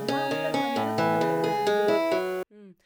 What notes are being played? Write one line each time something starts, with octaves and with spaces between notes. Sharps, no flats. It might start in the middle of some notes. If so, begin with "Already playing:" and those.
Already playing: C#3
C#4
D#3
C#4
A2
E3
C#3
G#4
G#3
E4
F#3